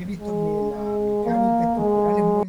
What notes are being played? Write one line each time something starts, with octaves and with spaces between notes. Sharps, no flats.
G#3
G#3
A#3
G#3